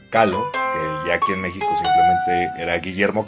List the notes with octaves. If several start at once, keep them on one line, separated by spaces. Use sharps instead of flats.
D#5
B4
C4
C#6
G#4
F#5